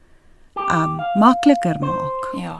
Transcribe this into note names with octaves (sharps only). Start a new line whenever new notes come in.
G4
F5
C5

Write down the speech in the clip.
um makliker maak. Ja.